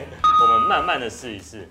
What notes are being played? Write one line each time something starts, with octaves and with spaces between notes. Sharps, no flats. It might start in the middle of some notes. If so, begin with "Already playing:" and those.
D#6